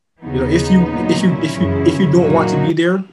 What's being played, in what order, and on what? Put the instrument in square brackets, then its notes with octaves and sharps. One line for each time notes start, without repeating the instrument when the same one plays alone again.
[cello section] D#2 C#3 E3 B3 D#4
A#2 F#3
C#4 E4
F#2 C#3 E3
A#2 F#3 D#4 F#4